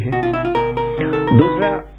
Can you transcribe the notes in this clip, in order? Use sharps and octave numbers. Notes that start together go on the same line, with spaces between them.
B2 F#4
F4
E4
F4
B2 A#4
A#4
C3 D#3
A4
A#4
C3 D#3 B4
A#4